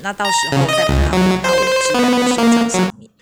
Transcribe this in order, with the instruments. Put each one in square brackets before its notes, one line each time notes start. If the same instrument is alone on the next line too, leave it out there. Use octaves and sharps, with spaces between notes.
[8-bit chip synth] A#5
C#3
D#5
C#2
F#3
C5
B3
A#3
F#3